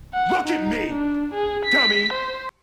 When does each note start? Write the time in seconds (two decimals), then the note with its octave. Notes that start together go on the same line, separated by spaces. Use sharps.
0.14 F#5
0.45 D#4
0.93 D4
1.34 G#4
1.66 B6
2.13 C5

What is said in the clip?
Look at me, dummy!